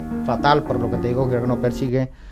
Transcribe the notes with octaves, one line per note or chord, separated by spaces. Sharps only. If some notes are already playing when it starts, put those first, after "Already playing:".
Already playing: D#2
A#3
D#3
F#2
F3
C3
A#3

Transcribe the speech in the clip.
fatal, por lo que te digo, creo que no persigue